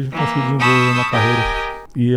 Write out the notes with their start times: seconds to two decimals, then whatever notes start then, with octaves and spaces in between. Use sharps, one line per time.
0.11 E3 A#3
0.60 A5 B5 C#6 D#6 E6 G6
1.12 G4 A#4 D#5 G5 G#5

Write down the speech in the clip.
gente conseguiu desenvolver uma carreira e